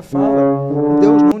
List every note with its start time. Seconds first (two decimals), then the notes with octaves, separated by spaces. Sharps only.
0.12 C#3
0.71 D3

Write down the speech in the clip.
fala, Deus não